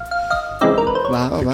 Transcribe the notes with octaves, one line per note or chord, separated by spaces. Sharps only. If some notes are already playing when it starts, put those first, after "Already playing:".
Already playing: F5
F5
D#5 F5
C#3 E3 G#3 C4 D#4 D5 E5
A#4
B4
C5
C#5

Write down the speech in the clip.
Va, va, ¿qué va.